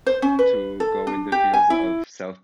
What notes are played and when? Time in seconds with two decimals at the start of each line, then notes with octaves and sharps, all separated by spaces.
0.06 C5
0.22 C#4
0.39 B4
0.80 A4
1.07 D4
1.32 G4
1.54 G#5
1.70 E4